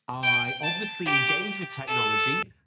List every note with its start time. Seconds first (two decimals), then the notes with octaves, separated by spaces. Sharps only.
0.23 G5
0.64 A5
1.05 G4
1.87 A4